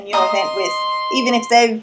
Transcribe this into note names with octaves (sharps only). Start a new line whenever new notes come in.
D#5 A#5 C6 D#6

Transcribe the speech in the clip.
new event with, even if they've